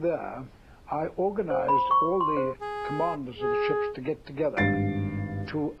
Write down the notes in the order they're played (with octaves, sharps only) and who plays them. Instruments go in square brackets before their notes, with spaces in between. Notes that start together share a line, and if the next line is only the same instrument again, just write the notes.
[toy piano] C5
B5
C#6
C6
C5
[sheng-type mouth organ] G#4
[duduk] G#4
[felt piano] G#1 G2 F5 A6 C7 D7